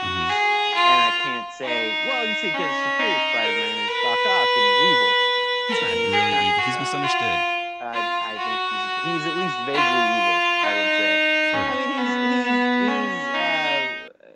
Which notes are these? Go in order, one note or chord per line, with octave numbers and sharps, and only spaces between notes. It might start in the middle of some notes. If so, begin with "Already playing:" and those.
Already playing: F#4
G#4
F4
D#4
C#4
D#4
A#4
B4
A#4
G#4
F#4
F4
F4
F#4
F4
D#4
C#4
B3
B3
C#4
D#4